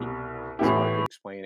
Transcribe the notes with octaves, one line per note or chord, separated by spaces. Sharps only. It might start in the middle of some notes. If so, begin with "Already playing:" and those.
Already playing: C2 B2 G3
A2 E3 B3 E4 G4